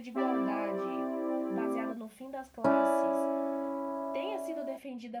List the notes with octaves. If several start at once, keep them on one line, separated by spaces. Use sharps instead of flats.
C4 E4 G4 D5
C#4 E4 D5